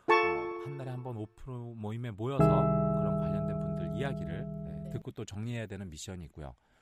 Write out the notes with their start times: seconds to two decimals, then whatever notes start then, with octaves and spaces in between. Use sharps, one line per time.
0.08 F4 A4 A5 C#6
2.39 C2 D#3 G3 G#4 E5 E6